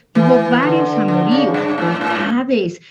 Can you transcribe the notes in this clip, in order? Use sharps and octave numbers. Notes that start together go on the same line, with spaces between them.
E3
D3
D3
C#3
G2
A2
A2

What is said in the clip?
Tuvo varios amoríos con Hades